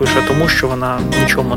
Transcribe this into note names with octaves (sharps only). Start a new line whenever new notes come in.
D#4
D#4